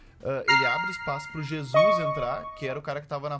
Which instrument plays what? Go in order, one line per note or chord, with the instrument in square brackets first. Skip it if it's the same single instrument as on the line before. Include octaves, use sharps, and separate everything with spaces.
[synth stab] A#5 F6 C7
D#5 C#6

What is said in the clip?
uh, ele abre espaço para o Jesus entrar, que era o cara que estava na